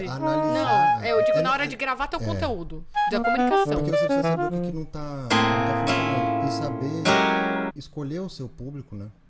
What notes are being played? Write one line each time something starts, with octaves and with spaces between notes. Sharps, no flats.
D#4
G#5
D#5
G#5
A#3
F5
B3
G4
D3
D5
C#4
E3
F4
F3
A2 A#3 C4 G#4 C6
C#4 E4 F4
F#3 G#3 C#4 E4 G4 A#4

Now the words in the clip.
ali, analisar. Não, é, eu digo É, na hora é- de gravar teu é. conteúdo, da comunicação. Porque você precisa saber o que, que não, tá, não tá funcionando. E saber escolher o seu público, né?